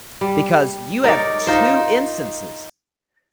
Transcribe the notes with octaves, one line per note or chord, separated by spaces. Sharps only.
G3
D#4 A#4 C#5 D5
D#4 F4 C5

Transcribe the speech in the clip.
because you have two instances